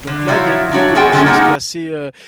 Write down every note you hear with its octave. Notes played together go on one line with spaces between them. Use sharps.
D3
F3 F#3 E4 C#5
F#3 D4 F#4 C#5
B3 F4 F#4 G#4 F#5 G5
D3 F#3 G#3 A#3 C#4
A#3 D#4 G#4 F#5